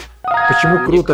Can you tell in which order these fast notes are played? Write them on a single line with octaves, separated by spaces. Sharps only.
F#5 D#6 F5 A#5 G#6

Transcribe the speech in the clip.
Почему ну, круто